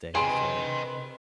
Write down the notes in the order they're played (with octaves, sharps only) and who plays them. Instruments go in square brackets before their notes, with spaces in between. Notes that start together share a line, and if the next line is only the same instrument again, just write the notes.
[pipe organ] C3 B4 [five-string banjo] G#4 B5 [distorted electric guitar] D#5 G5 [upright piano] C6 D7